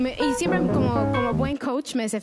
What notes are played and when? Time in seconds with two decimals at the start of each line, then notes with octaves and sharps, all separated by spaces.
0.20 B4 A#5
0.45 F3 F#3 B3
0.69 F2 G#2 B2 G#3
0.95 G#2 C#4
1.14 C5 C#6
1.32 D#2